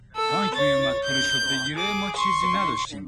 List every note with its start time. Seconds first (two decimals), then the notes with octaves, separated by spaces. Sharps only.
0.16 A4 E6
0.55 C#5 A6
1.03 G6
1.75 G#4 D6
2.17 C6 C#6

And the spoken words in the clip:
بانک می اومد پولشو بگیره ما چیزی نداشتیم